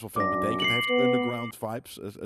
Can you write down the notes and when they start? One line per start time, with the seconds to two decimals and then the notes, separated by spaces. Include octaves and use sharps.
0.16 F#2 D4 D6 A#6
0.60 C7 C#7 F#7
0.89 B3 B4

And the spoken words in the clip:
wel veel betekent. Hij heeft underground vibes,